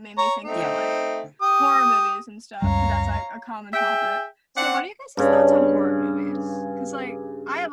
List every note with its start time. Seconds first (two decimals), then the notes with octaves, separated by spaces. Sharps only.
0.18 C#5 A#5
0.44 A3 C4 D#4
1.42 G4 D#6
2.62 C#2 F#2 G3 C#5 F5 A#5
3.74 G#4 E5 G5
4.57 C4 D4 F#5
5.17 G2 C#3